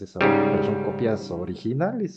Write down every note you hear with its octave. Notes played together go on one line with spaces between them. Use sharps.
G#2 C#3 G3